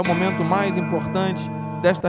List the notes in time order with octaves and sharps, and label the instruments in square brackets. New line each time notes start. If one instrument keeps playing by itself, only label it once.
[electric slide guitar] A2 D#3 A3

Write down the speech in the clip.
o momento mais importante desta